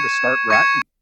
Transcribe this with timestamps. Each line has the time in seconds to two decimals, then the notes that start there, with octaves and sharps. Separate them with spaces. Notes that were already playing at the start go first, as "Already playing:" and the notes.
Already playing: C#6 G#6 C#7 E7
0.50 C#6 G#6 C#7 E7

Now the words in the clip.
to start rutting